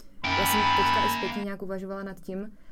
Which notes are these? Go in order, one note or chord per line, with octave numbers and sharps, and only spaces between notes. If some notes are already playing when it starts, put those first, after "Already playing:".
F#2 A#3 G5 B5